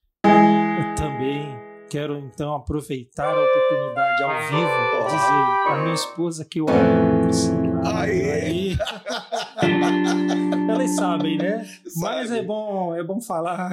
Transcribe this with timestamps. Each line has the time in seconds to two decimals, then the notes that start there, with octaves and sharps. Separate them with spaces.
0.24 E3 G#3
3.22 C5 D5
3.96 F5
4.27 D#3
4.52 G4 A4 B4 C5 D5
5.05 G4 G5 B5
5.65 A#2 C4 D#4 C#5 D5 C#6
6.67 F2 A2 E3 B3 C#4
9.62 F#3 D4 F4 G4